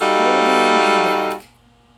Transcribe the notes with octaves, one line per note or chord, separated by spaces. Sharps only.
G3 D#4 F#4 A4 D#5 F5